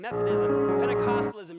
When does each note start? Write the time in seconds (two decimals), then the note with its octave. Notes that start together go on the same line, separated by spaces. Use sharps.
0.11 A#1 G#4
0.30 G#2
0.49 C#4
0.69 F#3
0.87 A#1
1.06 G#2